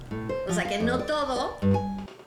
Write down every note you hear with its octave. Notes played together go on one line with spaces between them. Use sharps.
A2
C5
F3
F5
F2
D5
D5
G2
G#5